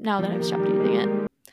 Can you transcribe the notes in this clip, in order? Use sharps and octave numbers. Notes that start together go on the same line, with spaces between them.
F3 A#3 D#4 G4
D#3
G3
G#3
G#3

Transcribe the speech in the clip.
now that I've stopped using it,